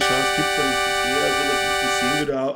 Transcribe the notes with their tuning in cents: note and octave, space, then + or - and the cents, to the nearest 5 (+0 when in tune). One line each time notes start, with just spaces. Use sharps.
G4 +0 D5 +10 F#5 +10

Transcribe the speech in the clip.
Chance gibt, dann ist das eher so, dass ich das sehen würde.